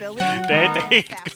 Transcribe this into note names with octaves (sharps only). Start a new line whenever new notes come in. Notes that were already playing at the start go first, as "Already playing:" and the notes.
F#3 F#4 F#5
D#3 G#3 B3 D#4 A#4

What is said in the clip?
det är inte helt